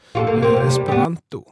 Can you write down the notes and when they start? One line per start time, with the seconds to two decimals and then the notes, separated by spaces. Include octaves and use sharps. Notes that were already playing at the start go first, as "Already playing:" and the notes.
0.15 F4 F#4 A4
0.27 A#3
0.42 A#3 C4
0.56 C3
0.70 G3
0.88 G3 B3